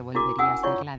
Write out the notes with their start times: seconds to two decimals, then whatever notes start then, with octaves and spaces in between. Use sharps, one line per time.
0.15 D4 E4 F#4 A#4 D6
0.39 C#4 D4 F#5 G#5 D#6 E6
0.63 E4 F4 C#5 D5 C#6